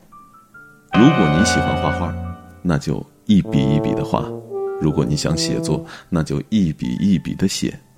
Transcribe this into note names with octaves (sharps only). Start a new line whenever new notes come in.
F3 G3 C#4 C5 D5 D#5 F#5
F2 A#3
A2
A#2
G4
F2
E3